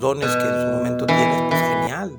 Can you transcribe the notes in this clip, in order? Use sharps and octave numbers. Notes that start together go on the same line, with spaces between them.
B2
E3
E3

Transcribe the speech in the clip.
dones que en su momento tienes, pues genial,